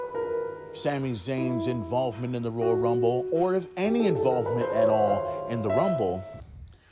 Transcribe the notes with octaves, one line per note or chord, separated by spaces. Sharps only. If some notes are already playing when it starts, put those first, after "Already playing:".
Already playing: B4
A#4
E4
F#4
G4
A4
A4
A#4
B4
C5
C#5
E5
F5
E5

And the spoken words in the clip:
Sami Zayn's involvement in the Royal Rumble or if any involvement at all in the Rumble,